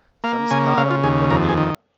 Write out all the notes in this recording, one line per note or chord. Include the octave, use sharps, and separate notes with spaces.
A#3 F5
C#3 G#5
C#3 F5
F4
D#2 G#4
F2 A#4
G#4
D#3